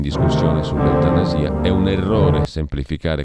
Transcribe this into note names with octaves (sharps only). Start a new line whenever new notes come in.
D2 C3 D#3 A3
F1 D#2 D3 F3 C4
D2 D3 G3 A#3
F1 D#2 D3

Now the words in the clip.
discussione sull'eutanasia. È un errore semplificare